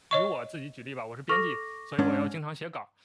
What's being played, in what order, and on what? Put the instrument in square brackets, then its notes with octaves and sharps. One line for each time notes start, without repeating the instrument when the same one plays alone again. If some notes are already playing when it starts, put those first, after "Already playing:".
[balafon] C#5 D#5 C#6
[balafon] A4 [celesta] C#6 D6 A#6
[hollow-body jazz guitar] G#2 C#4 D4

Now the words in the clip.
与我自己举例吧，我是编辑，所以我要经常写稿。